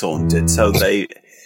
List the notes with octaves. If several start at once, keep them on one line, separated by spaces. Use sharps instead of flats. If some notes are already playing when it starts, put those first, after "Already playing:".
E2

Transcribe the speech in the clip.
Haunted," so they.